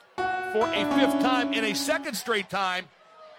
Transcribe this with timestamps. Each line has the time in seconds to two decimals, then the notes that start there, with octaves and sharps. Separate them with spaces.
0.18 F#4
0.61 E4
0.76 D4
0.91 C#4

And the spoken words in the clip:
for a fifth time in a second straight time.